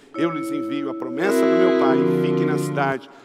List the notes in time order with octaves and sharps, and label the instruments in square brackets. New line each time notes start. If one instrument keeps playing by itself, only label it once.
[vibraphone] E4 C#5
[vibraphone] C4 F#4 A#4 [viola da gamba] E4 G#4
[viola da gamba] D3 F3